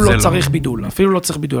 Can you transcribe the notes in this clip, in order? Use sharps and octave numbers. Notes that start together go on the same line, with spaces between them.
G#1 F2
C#3
D#2 C#3
D4
A#2 G3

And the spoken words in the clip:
אפילו לא צריך בידול, אפילו לא צריך בידול.